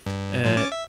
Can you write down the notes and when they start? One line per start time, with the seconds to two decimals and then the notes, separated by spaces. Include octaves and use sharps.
0.06 G2
0.44 G#2 F3
0.57 C#4 D6 A6
0.72 E5